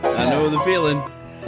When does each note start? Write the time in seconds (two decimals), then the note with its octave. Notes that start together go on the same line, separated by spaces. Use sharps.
0.03 F4 G#4 B4 C#5 D#5 G5
0.18 F2
0.56 C#5 F5 B5 C6